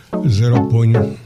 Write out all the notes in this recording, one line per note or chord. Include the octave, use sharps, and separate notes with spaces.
F#3 A3 D#4
C#3 G#3 C#4 F#4 A4
C#3 G#3 C#4 F#4 A4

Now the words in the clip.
zero point